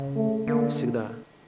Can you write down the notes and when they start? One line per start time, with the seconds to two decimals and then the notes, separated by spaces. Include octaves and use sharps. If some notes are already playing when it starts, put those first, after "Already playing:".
Already playing: C#3
0.16 A3
0.47 D3 A#3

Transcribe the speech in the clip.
Всегда.